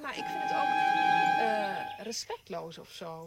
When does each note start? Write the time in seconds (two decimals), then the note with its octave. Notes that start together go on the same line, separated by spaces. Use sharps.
0.19 G5 G#5